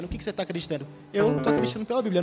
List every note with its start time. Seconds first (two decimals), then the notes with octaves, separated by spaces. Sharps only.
0.11 D3
1.20 D#3
1.27 D3
1.37 C3
1.47 D3
1.57 B2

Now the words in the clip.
No que, que você está acreditando? Eu estou acreditando pela Bíblia.